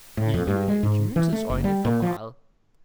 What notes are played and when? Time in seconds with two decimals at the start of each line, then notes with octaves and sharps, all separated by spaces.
0.17 A2
0.34 F2
0.47 G2
0.68 G#3
0.83 G#2
1.16 E3
1.33 A3
1.50 F#1
1.64 G3
1.85 A#2
2.02 F3